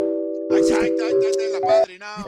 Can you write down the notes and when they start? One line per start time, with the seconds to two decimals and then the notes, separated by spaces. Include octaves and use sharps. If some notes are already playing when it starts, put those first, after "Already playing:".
Already playing: E4 G4 B4 D5
0.50 E4 G4 B4 D5
1.09 G4 C#5
1.63 F#5
1.69 E5